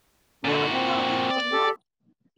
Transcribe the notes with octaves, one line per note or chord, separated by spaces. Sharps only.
A#2 D3 F#4
C4
D5
G4 A4